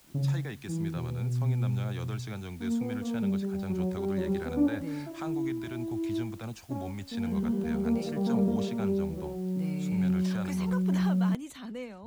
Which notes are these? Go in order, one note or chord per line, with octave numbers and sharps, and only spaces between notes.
C#3
E3
B2
A#3
B3
A#3
G3
G3
F#3
G3
F#3
G3
B3
D4
C#4
D4
E4
C#4
A#3
G3
A#3
G3
A#3
G3
A#3
G3
A#3
G3
A#3
G3
A#3
G3
A#3
G3
E3
F#3